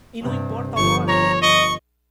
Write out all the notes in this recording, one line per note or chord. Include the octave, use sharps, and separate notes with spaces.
G2 C3
G1 F3 C#6
C#5 A#5
D#5 C#6